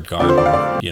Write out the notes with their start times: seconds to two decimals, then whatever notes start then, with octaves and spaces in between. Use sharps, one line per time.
0.19 F2 D3 F3 D5
0.29 C5
0.38 D5
0.46 F5
0.54 D5